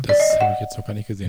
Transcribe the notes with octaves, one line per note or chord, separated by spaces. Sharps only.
D5
D#5
D#5
F#5